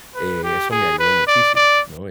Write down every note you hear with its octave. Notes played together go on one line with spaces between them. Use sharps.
B4
G4
G#4
B4
D5
D5